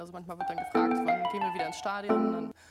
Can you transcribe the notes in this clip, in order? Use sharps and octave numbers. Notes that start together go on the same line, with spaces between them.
G5
F#5
B3 E4 A4 G5
G5
F5
B5
A5
F#5
A3 C4 F4 A4